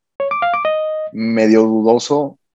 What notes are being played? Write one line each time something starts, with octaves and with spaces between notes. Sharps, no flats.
C#5
D6
F5
D6
D#5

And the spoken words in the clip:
medio dudoso.